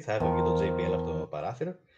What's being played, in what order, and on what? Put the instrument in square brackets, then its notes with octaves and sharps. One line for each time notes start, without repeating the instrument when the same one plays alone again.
[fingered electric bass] E2 [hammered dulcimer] D#3 F3 [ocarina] A#4